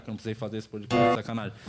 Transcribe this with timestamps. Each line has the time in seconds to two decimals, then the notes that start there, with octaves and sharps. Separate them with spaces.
0.91 B2 F4 D5 F5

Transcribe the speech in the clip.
Que eu não precisei fazer esse podcast, sacanagem.